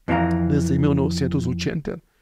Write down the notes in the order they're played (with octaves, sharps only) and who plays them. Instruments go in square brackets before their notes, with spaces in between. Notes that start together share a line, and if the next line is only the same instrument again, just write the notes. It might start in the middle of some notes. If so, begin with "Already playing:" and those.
[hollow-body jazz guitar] F2 E3 C4 C#4 F5 A#5